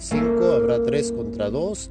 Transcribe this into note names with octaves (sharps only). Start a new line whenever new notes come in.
A3 A#3 C#4